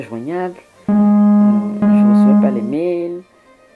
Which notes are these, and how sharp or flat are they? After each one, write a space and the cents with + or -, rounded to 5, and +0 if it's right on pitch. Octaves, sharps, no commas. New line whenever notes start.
G#3 -5
G#3 -5